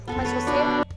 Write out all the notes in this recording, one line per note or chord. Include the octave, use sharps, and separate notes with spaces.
B3 A4
B4 C#5 B5
B2 B3 D4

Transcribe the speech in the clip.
Mas você